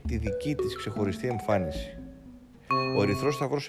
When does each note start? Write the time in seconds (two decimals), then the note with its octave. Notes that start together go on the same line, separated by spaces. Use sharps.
0.05 D2
0.27 B4
0.59 F#4
0.76 E6
0.96 A3
1.31 F#5
1.51 C#5
1.75 A1
2.71 C3 C#6